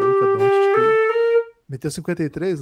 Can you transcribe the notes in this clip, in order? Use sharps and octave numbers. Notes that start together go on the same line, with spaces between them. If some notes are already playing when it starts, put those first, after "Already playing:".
Already playing: G4
G4
A4
A#4